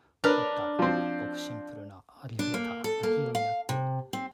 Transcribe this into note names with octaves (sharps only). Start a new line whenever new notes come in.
D4 A#4 B4 F6
F3 C4
D4
A#3
A4
A#3
F5
C3
C4